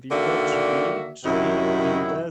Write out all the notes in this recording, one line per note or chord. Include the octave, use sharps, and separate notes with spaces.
D3 D#3 A#3 F#4 D5 E5
F#2 C3 D#3 F#3 E4